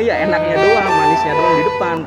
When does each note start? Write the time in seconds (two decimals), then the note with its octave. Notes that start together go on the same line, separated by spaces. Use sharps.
0.11 D#4
0.54 G4
0.87 A5
1.29 B4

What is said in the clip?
Iya enaknya doang manisnya doang di depan.